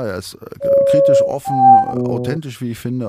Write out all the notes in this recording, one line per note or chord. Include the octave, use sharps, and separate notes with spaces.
C#5
G5
B2